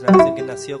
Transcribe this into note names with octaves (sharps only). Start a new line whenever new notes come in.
G3
F#4
E4